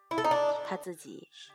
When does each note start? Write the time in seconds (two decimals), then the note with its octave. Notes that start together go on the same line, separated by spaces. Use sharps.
0.11 E4
0.18 A4
0.24 D#4
0.31 D4